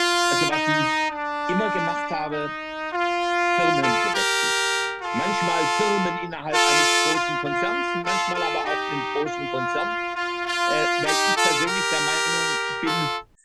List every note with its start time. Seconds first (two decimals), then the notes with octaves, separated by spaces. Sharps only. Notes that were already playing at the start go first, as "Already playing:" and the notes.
Already playing: F4
0.50 D#4
1.11 D4
2.31 D#4
2.92 F4
3.82 F4 A4
4.13 G4 A#4
5.02 F4 A4
6.53 F4 A4
7.14 F4
7.44 F4
8.05 F4 A4
8.35 F4 A4
8.65 D#4 G4
9.24 F4
10.15 F4
10.45 F4
11.05 D#4 G4
11.36 F4 A4
11.66 G4 A#4
12.86 F4 A4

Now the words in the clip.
Also was ich immer gemacht habe, Firmen gewechselt. Manchmal Firmen innerhalb eines großen Konzerns, manchmal aber auch den großen Konzern äh, weil ich persönlich der Meinung bin,